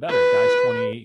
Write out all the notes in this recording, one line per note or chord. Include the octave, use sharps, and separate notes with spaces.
B4